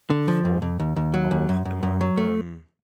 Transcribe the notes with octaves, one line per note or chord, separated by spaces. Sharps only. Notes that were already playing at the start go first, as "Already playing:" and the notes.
D3
F3
F2
F2
D#2
D#2
F#3
D#2
F#2
F#2
F#2
F#3
A3